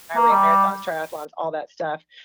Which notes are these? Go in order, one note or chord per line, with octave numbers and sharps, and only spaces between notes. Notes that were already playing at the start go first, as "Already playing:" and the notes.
A#3
G3